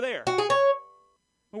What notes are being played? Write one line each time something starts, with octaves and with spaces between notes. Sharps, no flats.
F#4
G#4
C#5